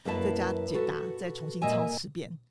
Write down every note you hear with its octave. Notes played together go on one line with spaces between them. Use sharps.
F#2 A#3 E4 B4 A5
F#4 A4 B4
A#2 D#5 E5 G#5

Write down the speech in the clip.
再加解答，再重新抄十遍，